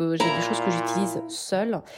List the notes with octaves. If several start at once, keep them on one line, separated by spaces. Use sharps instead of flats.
A#2 E4 A#5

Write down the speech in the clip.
euh, j'ai des choses que j'utilise seule,